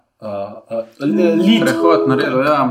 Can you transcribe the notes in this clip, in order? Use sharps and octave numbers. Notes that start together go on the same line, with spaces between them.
G#3 E4
G#4